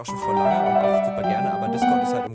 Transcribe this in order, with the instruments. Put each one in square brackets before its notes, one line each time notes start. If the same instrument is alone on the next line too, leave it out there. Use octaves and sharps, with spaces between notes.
[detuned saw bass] G3 [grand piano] B5
[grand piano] A#5
G5
E5
F#5
F#5
E5
D5
E5
[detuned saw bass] F#3 [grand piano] G5
[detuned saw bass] G3
G3
A#3
[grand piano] G5
[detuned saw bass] B3 [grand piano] F#5